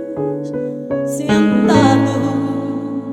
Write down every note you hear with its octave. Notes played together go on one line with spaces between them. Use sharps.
D3 G#4
B3 B4
C#3 C#5
A3
F3 A4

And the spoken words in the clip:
sentado